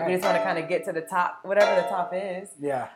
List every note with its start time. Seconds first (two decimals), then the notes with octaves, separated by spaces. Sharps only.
0.23 C3 D4 E5
1.60 C#4 A#4 E5 F5